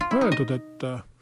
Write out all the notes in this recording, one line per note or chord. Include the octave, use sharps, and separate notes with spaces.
F4
E4
D#4
D#5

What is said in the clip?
öeldud, et,